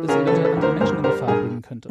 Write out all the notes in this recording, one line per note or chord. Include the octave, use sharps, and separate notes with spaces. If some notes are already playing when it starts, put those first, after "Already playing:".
Already playing: E3
C#3 G#4 A#4
A4 B4
E3
A4 B4
D2
A#4 C5
G2 A#4 C5
G3 A#4 C5
G2 G#4 A#4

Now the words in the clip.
ist, eventuell andere Menschen in Gefahr bringen könnte.